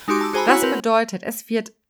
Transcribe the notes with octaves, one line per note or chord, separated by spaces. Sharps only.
G#3 D#4 F#4 G4 C6 D6
A5 E6
F#4 G#4 C5 G#5 A#5 B5
E4 F#4 C#5 F#5 B5 E6
C4 A#4 B4 F#7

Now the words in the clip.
Das bedeutet, es wird